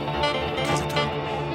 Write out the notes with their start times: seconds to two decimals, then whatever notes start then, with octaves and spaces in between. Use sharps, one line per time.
0.23 D4
0.34 C4
0.57 C4
0.66 D4
0.97 D4